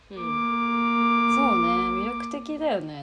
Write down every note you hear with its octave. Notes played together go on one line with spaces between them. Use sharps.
A#3 D6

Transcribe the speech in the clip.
うん。そうね魅力的だよね。